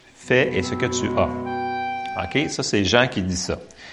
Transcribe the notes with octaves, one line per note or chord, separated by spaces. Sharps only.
F#2 B2
C4
G#3
G5